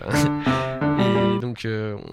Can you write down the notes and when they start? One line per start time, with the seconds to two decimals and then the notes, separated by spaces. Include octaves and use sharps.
0.13 D3
0.46 C3
0.81 D3
0.99 G3
1.15 G3